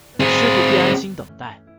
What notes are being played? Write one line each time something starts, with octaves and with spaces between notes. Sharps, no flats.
C4 G#4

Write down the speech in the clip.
师傅便安心等待，